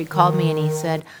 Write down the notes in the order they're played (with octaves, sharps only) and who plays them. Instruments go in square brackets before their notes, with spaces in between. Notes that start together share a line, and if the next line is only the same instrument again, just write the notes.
[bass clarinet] D#3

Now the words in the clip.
he called me and he said,